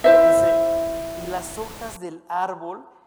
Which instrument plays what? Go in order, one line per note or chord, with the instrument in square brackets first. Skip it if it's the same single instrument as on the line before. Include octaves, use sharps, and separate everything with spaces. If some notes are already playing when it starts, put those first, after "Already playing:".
[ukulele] E4 C5 E5